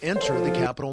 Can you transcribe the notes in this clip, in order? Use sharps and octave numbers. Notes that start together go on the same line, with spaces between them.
C5
F3 A4
F4
F4